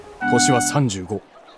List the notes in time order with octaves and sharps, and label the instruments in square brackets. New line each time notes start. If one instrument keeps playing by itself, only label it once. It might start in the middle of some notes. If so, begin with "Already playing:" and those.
[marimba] C#3 G#3 B3 D4 [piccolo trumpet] F#5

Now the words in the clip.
年は35。